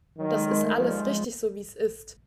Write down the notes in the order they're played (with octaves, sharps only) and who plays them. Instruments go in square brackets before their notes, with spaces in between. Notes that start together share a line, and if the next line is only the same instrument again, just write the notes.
[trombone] D#3 [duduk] F#3
[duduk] G#3
G#3
A3
[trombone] F3 [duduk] G#3
[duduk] G3
G#3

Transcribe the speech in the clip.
das ist alles richtig so, wie es ist.